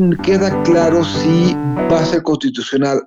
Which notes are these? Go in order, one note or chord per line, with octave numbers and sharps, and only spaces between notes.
G2
D3 G3 B3 D4
G2
D3 G3 B3 D4
D3
F#3 B3 E4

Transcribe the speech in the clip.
queda claro si va a ser constitucional.